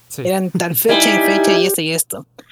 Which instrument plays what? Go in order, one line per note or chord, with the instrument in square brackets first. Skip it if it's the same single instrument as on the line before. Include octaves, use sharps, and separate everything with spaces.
[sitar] G3 [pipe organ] D#4 E4 G#5